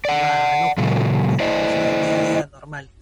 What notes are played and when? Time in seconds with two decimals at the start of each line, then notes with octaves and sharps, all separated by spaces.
0.05 D5 F#5
0.78 A#2 C#3 F#3
1.40 E4 C5 D5 D#5